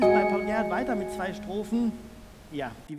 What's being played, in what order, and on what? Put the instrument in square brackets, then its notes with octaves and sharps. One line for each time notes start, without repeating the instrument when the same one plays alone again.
[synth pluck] A1 G#3 F#4 D#5 G#5 C#7